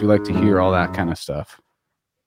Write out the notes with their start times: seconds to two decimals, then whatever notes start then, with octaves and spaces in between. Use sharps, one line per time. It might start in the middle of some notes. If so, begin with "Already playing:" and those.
Already playing: G#2
0.30 F2
0.35 F#2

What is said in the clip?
We like to hear all that kind of stuff.